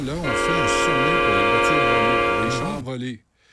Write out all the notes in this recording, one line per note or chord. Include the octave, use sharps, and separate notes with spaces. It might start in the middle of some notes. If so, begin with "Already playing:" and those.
G#2 A#3 C#4 F4